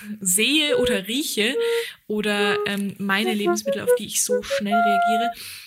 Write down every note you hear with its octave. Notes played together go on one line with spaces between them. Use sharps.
B4
A#4
G#4
F#4
F4
C#5
B4
B4
C#5
F5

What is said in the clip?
sehe oder rieche oder ähm, meine Lebensmittel, auf die ich so schnell reagiere,